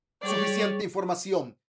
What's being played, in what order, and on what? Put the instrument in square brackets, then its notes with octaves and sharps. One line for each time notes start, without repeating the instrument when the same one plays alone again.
[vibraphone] G3 G#4 [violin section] G4 C#5 D5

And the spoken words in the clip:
suficiente información.